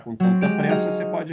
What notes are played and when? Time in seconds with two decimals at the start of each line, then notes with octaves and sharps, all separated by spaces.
0.20 F#3 C4
0.41 G#3 G4 D7
0.68 D#4 F#4 G#4 D#5 F5